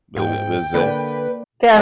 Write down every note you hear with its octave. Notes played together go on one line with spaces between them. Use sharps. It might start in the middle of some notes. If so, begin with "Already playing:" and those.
G#2 G5
D3 A#3 B4 D5